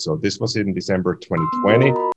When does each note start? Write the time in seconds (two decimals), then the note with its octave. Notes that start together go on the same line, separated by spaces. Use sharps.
1.37 C6 E6
1.53 B3
1.68 F4 F#4 A#4 D#5
1.83 A#5
1.96 B5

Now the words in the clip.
So this was in December 2020.